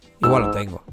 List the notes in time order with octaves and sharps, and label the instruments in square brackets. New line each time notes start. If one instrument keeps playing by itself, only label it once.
[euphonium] G#2 [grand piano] E6